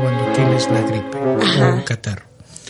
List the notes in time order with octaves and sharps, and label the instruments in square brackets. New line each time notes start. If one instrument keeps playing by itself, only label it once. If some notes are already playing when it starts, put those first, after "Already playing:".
Already playing: [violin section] C#4 G#4 C5
[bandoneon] A2
C3
A2
A2
C#3
C3
A2
C3
C#3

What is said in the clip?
cuando tienes la gripe Ajá. o un catarro.